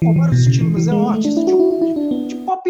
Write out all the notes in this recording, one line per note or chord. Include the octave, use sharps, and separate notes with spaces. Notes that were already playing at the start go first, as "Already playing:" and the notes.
E3
E3
B2
C#3
E3
E3
G#3
A3
A3
D4
E4
F#4
E4
E4
E4
D4
B3